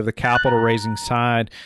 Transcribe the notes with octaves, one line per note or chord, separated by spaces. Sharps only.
A6
F#6
A#5